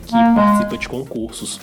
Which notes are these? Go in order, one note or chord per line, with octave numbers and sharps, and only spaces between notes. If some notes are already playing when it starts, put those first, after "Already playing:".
A#3
G#3